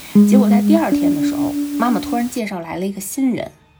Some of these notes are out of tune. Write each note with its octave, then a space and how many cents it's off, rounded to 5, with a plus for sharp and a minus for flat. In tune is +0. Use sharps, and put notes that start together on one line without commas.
G#3 -15
D4 -25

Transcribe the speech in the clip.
结果在第二天的时候，妈妈突然介绍来了一个新人，